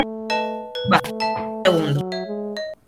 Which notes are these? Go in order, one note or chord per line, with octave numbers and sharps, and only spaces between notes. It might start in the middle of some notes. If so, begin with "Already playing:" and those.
Already playing: A3
B4 D#5 A5
B4
A3
E5 A5
A3
G#3 A4
F#3
C#5 E5
G#3
D#5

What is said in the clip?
Va, segundo.